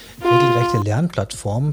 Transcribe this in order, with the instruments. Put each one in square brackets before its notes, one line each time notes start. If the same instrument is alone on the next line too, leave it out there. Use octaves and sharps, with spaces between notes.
[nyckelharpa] F4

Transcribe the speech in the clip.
regelrechte Lernplattformen